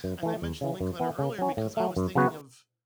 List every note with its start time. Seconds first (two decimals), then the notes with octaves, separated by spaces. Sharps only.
0.04 F#2
0.23 E3 A3
0.42 E2
0.61 C#3 E3
0.81 F#2
0.99 E3 B3
1.19 C#3
1.38 F#3 C#4
1.57 A2
1.77 F#3 A3
1.96 F#2
2.15 C#3 F#3 B3 F#4